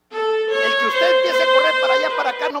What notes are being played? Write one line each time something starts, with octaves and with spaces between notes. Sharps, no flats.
A4
C#5
C5
C5
B4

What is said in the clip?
El que usted empiece a correr para allá para acá no